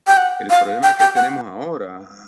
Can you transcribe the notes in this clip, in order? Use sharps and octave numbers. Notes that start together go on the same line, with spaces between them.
G5
F#5
F5
G5
G5
F#5